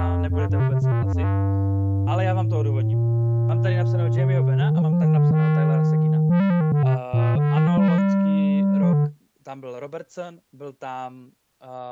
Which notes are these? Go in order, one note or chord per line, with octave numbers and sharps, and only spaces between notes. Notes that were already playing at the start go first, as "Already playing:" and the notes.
Already playing: F2
F2
G2
G2
C3
C3
C3
A#2
G2
F2
G2
A2
A#2
C3
D3
D#3
F3
D#3
F3
D#3
D3
D#3
F3
G3
F3
D#3
D3
C3
A#2
D3
D#3
F3
G3
F3
G3
F3
D3